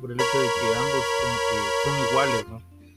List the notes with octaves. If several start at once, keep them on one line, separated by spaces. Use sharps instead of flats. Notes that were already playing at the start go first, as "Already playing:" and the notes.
A#4 C#5 B5